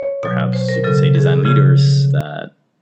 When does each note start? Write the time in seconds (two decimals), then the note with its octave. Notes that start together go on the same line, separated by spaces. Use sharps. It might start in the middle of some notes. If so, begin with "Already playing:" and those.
Already playing: C#5
0.23 B2 F#3
0.53 C5
0.68 A#4
0.84 C#3 F#3 A4
1.15 G#4
1.45 C#3 F3